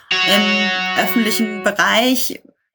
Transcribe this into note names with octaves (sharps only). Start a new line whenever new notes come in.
F#4 C#5